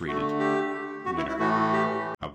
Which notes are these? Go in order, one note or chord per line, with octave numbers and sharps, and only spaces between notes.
D3 A3 F#4
G4
F#4
E4
E4
A2 E3 A3 F#4
G4